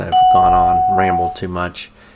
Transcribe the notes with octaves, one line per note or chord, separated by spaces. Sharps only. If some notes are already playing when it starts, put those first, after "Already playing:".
F#5